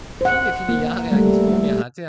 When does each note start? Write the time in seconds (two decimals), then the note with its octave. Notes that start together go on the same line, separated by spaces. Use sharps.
0.21 C5 F#5
0.69 A#3
1.11 G3 A3